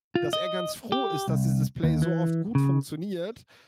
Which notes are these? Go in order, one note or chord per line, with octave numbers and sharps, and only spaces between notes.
F4
D#5
G4
C2
D#2
E3
C#3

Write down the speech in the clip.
dass er ganz froh ist, dass dieses Play so oft gut funktioniert.